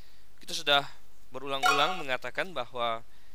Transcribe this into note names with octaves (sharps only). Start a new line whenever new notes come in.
F#5 C#6 D#6 F6